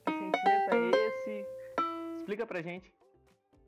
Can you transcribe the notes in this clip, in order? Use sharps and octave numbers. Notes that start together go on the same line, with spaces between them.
D#4
F#5
G4
A#3
C5
E4